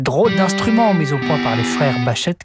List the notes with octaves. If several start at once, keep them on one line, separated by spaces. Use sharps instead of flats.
G3 G4
B3 G#5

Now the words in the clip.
drôles d'instruments mis au point par les frères Bachette